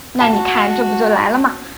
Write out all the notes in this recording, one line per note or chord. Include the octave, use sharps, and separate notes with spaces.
F#4 A5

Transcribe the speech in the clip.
那你看这不就来了吗？